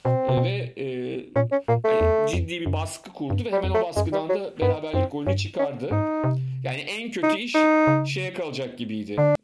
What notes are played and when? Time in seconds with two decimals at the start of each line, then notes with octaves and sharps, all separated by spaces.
0.05 B2 C4
0.29 C3
0.37 B2
1.36 A#2 C#4
1.52 C#4
1.68 A#2 A#3
1.84 A3
2.01 E2
2.33 F2
2.66 F#2
3.30 G2
3.52 G3
3.64 F2
3.74 A3
3.96 F#2 G#3
4.12 G3
4.29 F#3
4.61 G2 B3
4.94 F#2 C4
5.26 G2 C#4
5.59 C#4
5.91 G#2 D#4
6.24 C3
7.23 D#4
7.54 D#4
7.87 C#3
9.18 D3 D4